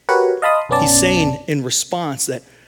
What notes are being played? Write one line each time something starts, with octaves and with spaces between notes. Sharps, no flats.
F#4 G4 A#4 B4 C#5 F#5
D#5 F5 A5 B5 C6 D#6
B1 F#2 B3 C#4 D5 A5